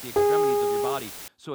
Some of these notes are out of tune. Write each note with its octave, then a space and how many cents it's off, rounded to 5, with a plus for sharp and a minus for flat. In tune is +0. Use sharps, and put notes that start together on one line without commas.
G#4 -20